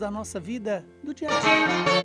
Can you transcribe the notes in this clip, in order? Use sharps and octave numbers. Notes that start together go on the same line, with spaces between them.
G#2 A#4 D5
G#3 D#4
F2 F4
F3 A4 C#5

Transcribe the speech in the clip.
da nossa vida do dia a dia.